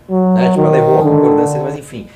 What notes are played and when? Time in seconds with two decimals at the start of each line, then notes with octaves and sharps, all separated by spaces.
0.11 F#3
0.57 D#3
1.03 D3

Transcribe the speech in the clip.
Né? Tipo, ela errou a concordância, mas enfim.